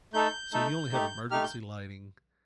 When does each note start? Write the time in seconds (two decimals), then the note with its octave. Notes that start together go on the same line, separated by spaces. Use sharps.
0.14 A3 D#4 A4 G6
0.53 A3 D#4 A4
0.92 A3 D#4 G4
1.31 A3 D#4 G4 F6
1.44 G6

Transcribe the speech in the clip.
So you only have emergency lighting,